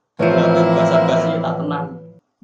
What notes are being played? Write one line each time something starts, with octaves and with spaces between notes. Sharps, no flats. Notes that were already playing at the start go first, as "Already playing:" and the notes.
A2 E3 F3 A#3 C4 E4 B4 C#5